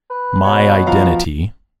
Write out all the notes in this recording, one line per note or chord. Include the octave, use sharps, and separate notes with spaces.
B4
B2 C#5
F3 F5 A#5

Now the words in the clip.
my identity,